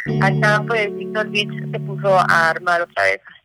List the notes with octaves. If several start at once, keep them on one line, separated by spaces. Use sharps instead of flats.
D3 F#3 A3 F#4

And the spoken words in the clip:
acá pues Víctor Beach se puso a armar otra vez